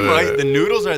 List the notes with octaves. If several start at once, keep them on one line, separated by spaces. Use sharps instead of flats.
G#4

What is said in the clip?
might. The noodles are